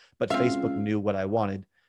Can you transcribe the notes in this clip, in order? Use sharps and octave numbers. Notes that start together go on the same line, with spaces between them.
C#2 C4 E5 F5